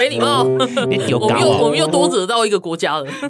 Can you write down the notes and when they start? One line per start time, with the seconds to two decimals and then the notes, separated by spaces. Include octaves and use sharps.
0.08 A#2
0.32 C3
0.80 C3
0.98 A2
1.16 A#2
1.34 C3
1.52 D3
1.70 D#3
1.88 F3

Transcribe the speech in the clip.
没礼貌。你丢我们又我们又多惹到一个国家了。